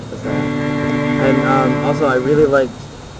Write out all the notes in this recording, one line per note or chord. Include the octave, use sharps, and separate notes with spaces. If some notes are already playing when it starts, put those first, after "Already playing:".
B2 D3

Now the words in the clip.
was that, and um, also I really liked